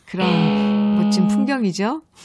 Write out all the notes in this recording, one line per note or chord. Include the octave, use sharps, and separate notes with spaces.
G#3 B4